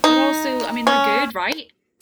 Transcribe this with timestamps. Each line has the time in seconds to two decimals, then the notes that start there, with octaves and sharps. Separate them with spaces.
0.04 D#4
0.87 C#4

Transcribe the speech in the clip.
But also, I mean, they're good, right?